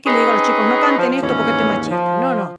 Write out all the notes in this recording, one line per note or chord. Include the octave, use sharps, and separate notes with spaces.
C4 C#4 D#4 G#4 B4
F3
D#2 G#2 E3 C#4
F3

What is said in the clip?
que le digo a los chicos, no canten esto porque esto es machista. No, no,